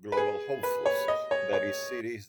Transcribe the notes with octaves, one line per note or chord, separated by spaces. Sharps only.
B4
G#4
B4
C#5
D#5
C#5
C#5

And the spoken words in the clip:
global hopefuls. That is, cities